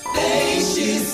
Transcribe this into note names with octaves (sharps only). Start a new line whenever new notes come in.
B5
E2 A5
E2
F#3